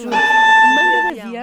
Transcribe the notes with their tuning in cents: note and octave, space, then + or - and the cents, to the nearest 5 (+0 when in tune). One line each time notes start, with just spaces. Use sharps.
A5 +10